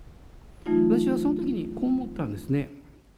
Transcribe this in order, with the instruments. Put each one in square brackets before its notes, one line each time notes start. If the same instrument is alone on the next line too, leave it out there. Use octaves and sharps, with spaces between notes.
[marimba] E3 F#3 A3 D#4 F4